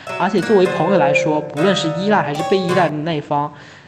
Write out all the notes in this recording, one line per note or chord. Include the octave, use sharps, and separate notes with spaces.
F#3 E5
A#3 F#5
D3 F3 C5
D3 D#4 E5 F5
G4 C#5
D3 C4 F#4 G4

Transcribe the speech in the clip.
而且，作为朋友来说，不论是依赖还是被依赖的那一方，